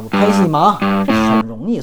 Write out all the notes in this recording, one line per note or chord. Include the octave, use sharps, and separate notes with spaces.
G2
G2
A2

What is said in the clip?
我拍戏忙，这很容易。